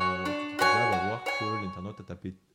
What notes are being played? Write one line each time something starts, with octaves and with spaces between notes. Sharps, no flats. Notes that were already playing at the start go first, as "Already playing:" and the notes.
Already playing: F#4 C#5 G#5
D4
F#4 C#5 G#5
F#4
C#5 G#5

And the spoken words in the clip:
Tutti Pizza va voir que l'internaute a tapé